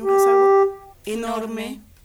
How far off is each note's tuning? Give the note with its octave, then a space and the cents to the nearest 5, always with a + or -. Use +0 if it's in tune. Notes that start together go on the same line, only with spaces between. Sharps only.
G4 +0